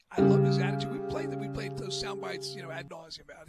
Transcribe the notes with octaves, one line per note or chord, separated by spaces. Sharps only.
C#3 G3